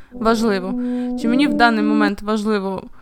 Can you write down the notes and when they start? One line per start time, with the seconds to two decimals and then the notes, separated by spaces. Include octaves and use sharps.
0.11 E2 B2 G3 B3
0.67 B3
1.21 F2 E3 G3 D4
1.75 D4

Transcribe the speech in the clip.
важливо? Чи мені в даний момент важливо